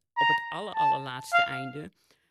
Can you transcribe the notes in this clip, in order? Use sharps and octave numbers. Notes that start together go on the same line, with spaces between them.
A#5
A5
F5